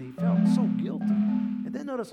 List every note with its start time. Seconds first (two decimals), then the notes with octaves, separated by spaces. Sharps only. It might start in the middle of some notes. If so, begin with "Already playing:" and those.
Already playing: C4
0.18 F3
0.27 G3
0.36 G#3
0.45 B3
1.01 G#3
1.10 G3
1.15 G#3
1.28 B3